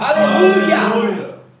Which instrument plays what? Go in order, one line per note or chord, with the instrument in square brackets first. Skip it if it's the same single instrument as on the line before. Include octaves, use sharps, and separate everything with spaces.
[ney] G#3 [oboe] G4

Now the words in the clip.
Aleluia.